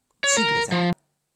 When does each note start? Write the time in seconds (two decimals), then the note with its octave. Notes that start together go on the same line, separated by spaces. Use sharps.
0.24 C#5
0.37 A#4
0.72 F3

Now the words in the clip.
区别在哪儿？